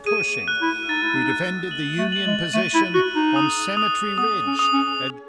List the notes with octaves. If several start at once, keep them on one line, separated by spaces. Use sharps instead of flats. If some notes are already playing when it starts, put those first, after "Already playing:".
G#4 D#7
F#6
E4
D#4 A6
E4
D#4
F#6
F#7
A3
F#7
G#3
A3 D#7
E4
F#4 F#6
D#4
D#6
D#6
B3 D#6
C#4
D#6
C#4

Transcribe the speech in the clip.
Cushing, who defended the Union position on Cemetery Ridge at